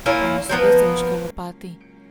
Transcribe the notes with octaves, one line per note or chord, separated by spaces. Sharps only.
A#3 C#4 E4 F4
F3 A#3 B3 B4